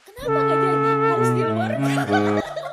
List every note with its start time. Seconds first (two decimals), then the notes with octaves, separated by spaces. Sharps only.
0.24 C#3 B4
0.28 A4
1.17 B2
1.47 A2
1.77 C#3
2.07 G#2 G#4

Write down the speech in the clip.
Kenapa nggak jadi? Harus di luar